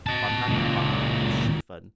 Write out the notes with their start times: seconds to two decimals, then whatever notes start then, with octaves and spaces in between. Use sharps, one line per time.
0.07 D#5 A5
0.48 C#2 A#2